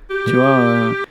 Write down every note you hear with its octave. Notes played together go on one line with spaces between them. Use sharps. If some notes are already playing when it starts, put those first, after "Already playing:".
G4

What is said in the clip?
Tu vois euh,